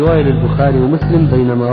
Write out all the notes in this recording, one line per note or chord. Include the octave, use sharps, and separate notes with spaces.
G#1
G1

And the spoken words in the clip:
رواية للبخاري ومسلم بينما